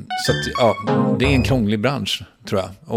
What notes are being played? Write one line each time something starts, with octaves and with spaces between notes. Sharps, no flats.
F#5
D2 G6 A6
C#6
C#3 G#3 A#3 C4
D2 G#2 D#7
G#1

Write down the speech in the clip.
så att, ja, det är en krånglig bransch, tror jag.